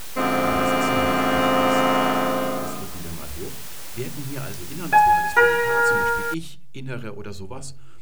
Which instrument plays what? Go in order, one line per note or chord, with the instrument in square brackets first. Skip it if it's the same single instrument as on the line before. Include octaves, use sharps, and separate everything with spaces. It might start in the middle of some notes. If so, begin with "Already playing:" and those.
[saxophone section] F#2 D3 F3 G#3 C4
[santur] G#5
A#4